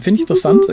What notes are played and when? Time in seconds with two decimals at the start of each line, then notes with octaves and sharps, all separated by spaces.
0.17 E4
0.31 F#4
0.46 G4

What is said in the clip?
Finde ich interessant.